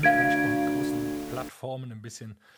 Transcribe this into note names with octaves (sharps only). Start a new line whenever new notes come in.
D2 F5 G#6 D7